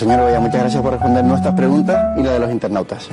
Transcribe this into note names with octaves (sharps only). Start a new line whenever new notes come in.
D2 F#5
D3
A3
D2
F#2 F#5
F#3
F#3
A3
D2 E5
D2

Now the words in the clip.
señor Goya, muchas gracias por responder nuestras preguntas y la de los internautas.